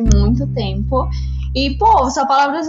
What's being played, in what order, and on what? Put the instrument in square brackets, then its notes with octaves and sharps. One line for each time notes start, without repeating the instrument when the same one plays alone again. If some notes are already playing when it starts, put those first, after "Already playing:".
[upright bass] C2 G3